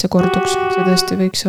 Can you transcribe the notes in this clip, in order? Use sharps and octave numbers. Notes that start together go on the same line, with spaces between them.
F#4 G4